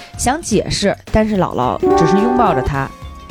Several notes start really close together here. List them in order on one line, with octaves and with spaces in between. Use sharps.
F#4 D4 G4